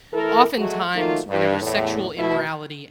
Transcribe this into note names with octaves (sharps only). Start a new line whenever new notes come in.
E3 A3 E4 A4 A#4
F#3 G#3 A3 F#4
D#3 F#3 A3 A#3 D#4 F4
G2
E2 A2
B2 A3 E4